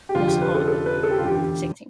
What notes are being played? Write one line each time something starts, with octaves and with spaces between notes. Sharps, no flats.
G4
F1 F2 D3 F3 F4
G4
B4
A4
A4
B4
A4
G4
F4
E1 D2 D3 G4